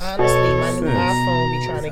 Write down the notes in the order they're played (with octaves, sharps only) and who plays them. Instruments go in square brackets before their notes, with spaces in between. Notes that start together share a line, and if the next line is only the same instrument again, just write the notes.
[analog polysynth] B2 [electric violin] A4 C#5
[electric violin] A#5